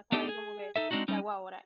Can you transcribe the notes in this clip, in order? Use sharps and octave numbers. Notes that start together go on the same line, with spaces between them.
B3 D4 D#4 G4 A4
G#4
D#4 A4 E5
G#3 C4 D4 D#4 F#4
G3 C#4 D#4